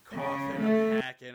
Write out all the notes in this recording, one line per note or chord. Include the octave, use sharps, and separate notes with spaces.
C#3
A3